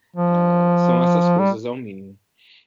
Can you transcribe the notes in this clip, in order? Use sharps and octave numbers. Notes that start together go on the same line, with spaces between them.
F3
G3